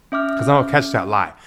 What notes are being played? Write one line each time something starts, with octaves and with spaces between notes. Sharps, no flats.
C#4 E5 D6 F6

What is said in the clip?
Because I'm gonna catch that lie.